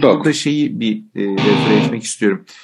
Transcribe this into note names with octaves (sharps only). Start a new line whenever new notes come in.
D#2 C3